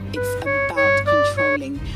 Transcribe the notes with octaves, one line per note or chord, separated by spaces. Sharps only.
B4
C#5
C#5
D5
C#5